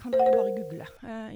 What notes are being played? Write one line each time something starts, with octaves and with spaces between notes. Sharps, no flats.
C5
F#5
C5
A#4